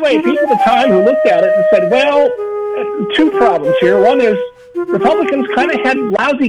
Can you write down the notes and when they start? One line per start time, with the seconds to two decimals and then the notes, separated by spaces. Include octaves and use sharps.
0.11 D#4
0.23 F4
0.35 D5
0.47 G#5
0.58 G5
0.70 G5
0.82 D#5
1.90 D5
2.14 B4
2.37 G#4
3.18 B4
3.26 G#4
3.32 G4
3.64 C5
3.80 B4
4.75 F4
4.87 F4
4.99 G4
5.11 G#4
5.23 G4
5.35 G4
5.47 G#4
5.59 F4
5.70 G#4
5.94 G#4